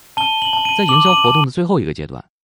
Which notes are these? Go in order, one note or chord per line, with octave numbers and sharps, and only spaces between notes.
A5 G7
F#7
A5
D#7
D6 F#7
D#7
F#7
A5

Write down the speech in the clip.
在营销活动的最后一个阶段，